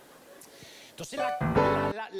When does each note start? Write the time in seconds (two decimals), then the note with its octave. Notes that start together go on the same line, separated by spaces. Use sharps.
1.17 D5 F#5
1.41 A1 D#2
1.55 G1 G2 G3 C#4 A4 B4